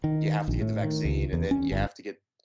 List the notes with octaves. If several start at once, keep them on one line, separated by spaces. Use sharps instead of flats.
D#3
A#1
A2
D#3
C#2
E2
C#4
G1